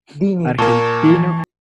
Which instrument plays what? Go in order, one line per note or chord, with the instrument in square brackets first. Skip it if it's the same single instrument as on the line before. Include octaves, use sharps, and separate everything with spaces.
[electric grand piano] A#2 A#3 [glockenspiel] A5 C#6
[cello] E3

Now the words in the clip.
Dini. Argentino.